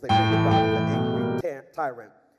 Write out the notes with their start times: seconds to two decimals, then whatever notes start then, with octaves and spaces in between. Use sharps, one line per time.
0.09 A2 G5
0.30 E3 A3
0.51 A2 G5
0.71 E3 A3
0.93 B2
1.13 G3 A#3